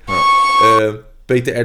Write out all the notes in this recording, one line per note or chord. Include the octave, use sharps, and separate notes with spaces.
C#6